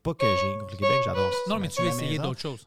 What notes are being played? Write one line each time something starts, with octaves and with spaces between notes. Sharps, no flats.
C#5
C#5
B4
C#5